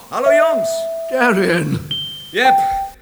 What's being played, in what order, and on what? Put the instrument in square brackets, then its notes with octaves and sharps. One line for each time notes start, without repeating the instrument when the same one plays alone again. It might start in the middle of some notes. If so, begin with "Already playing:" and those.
[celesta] E5
G7
G5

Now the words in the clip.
Hallo, Jungs! Darian! Yep,